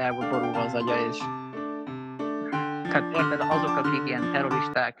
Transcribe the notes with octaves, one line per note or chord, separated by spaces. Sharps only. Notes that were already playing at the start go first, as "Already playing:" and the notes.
G5
A3 D4 F5
F5
G5
C3 F5 A5
C6
A3 D4 A5 D6
C3 A5 D6
A3 D4
C3
A3 D4
D3 G5 C6
F3 D4
D6
D3 C6 F6
A5
F3 D4 G5 C6
A5 D6
D3 C6 F6
F3 D4
D3 A5 D6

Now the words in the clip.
el volt borulva az agya, és tehát érted, azok, akik ilyen terroristák,